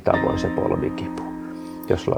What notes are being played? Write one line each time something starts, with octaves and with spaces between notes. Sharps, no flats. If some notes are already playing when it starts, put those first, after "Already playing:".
F2 C4 D#4 A#5 A6 A#6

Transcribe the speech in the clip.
tavoin se polvikipu. Jos,